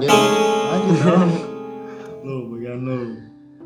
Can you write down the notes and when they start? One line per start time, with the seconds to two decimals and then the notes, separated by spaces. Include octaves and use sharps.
0.08 G#3 A3 C#4 D#4 G#4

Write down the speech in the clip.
lanjut lanjut dong lu bagian lu